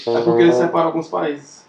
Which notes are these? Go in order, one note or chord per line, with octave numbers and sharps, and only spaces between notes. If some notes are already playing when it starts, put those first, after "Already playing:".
A#2
A#2
B2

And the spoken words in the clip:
É porque eles separam alguns países.